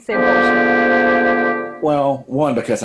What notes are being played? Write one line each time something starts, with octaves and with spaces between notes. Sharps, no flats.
G#2 D3 F3 A#3 B3 G4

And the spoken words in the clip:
say bullshit? Well, one because